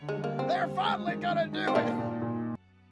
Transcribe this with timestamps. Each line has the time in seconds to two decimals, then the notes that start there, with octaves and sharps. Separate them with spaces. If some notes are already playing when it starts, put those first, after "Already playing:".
Already playing: D3
0.09 G#3
0.16 G3
0.24 A#3
0.39 D3 C4
0.62 G3
0.85 G#3
1.07 D#3
1.30 D#3
1.53 D#4
1.67 C4
1.75 A#2 A#3 D4
1.99 A#2
2.22 A#2